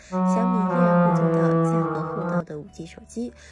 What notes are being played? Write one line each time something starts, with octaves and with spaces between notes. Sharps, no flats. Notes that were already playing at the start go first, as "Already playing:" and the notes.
F#3
F3
E3
D#3
D#3
E3
F3